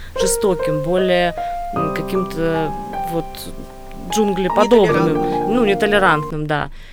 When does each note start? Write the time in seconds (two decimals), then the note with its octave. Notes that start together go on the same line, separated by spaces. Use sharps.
0.16 C5
0.20 A#4
0.59 C5
0.98 D#5
1.37 F5
1.76 C3 G3 C4 D#6
2.15 D6
2.54 G#5
2.93 G5
4.10 G#5
4.50 A#5
4.89 D3 F3 A#3 D6
5.15 G5
5.32 G#5
5.41 G5
5.67 F5
6.06 C6